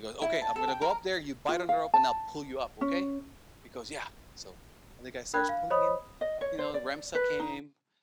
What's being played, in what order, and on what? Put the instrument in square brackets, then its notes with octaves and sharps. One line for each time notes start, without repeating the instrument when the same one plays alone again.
[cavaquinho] E4
A5
A4
G5
A#4
[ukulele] F4
F5
A5
C#4
[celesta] D4 A#4 G5 B5 F#6 G#6
F5
C5 C#5 D#5 B5 D#6
[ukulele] D#5
C#5
C5
D5
B4
D#4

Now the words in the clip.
goes, okay, I'm going to go up there. You bite on the rope and I'll pull you up, okay? He goes, yeah. So the guy starts pulling him. You know, Remsa came.